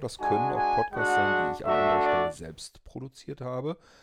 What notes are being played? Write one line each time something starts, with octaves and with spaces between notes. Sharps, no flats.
G#3 D4 F#4 G#5
G#5
G#3 D4 F#4 F#5
A3 D4 F#4 E5
D5